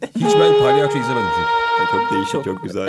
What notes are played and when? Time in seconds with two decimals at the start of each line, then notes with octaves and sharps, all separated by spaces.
0.25 G#4
0.93 A#4